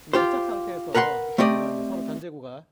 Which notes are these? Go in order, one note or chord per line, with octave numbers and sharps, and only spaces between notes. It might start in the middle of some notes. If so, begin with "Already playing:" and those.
F4 G4 C5
A#4 B4 F#5 G5 C6
A3 C4 G4 D5 D#5